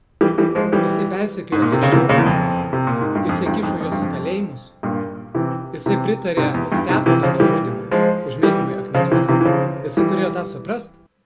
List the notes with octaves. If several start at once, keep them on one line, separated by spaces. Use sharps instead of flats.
E3 G3
E3 G3
F3 G#3
E3 G3
G#2
A#2
C3
C#3
C3 E3
A#2 C#3
E2
F2
C3
A#2
G#2
G2
F2
E2 G2
F2 G#2
F2
G2
F2
G2 A#2
C3 E3
C3 E3
G#2 C3
E2
E2 G2
G#2 C3
C3 E3
C#3 F3
E3 G3
F3 G#3
E3 G3
C#3 F3
C3 E3
C3 E3
E3
C#3 F3
E3 G3